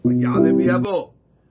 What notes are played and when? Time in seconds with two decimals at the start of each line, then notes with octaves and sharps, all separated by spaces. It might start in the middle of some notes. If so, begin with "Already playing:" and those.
0.04 B2
0.34 G3 C4 E4
0.65 B2